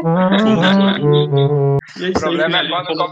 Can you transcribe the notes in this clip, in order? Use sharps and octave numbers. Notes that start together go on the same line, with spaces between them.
E3
F#3
G3
A3
E3
F#3
G3
D3
C#3
D3
C#3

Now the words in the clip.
com muito orgulho. É o problema aí, é quando falou...